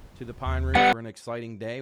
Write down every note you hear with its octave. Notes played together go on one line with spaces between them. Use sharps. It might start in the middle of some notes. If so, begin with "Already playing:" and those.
D#2
G3 B3 F#5